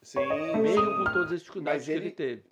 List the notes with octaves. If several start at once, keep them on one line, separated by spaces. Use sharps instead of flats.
C#5
D#5
A3
D#6
F6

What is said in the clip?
Sim, mesmo sim. com todos esses cuidados Mas que ele ele- teve.